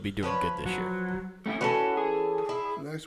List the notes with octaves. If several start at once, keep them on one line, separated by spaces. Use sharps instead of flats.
F3 B4 C#5
F#3
A3 C#4 E4
E3 C#4 F#4 A4
G#4
E4